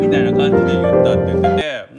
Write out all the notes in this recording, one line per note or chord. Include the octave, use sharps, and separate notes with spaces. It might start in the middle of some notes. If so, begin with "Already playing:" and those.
Already playing: A#1 G3 D4 G4
A#1
G3
F2 F4 A#4
F3
D5
F1 G4 C5
F2
G3
F5